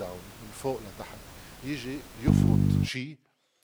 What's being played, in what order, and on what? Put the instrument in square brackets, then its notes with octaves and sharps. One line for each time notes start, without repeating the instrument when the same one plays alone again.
[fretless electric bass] G1